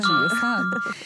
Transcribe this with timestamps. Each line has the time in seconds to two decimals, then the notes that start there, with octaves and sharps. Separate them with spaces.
0.03 D6 F6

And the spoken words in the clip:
dia, sabe?